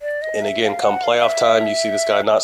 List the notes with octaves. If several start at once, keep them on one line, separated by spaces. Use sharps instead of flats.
D5
D#5
E5
F5
F#5
F5
F5
E5